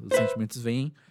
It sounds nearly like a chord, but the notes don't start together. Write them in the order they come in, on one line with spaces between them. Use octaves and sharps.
C5 B4 E5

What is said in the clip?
Os sentimentos vêm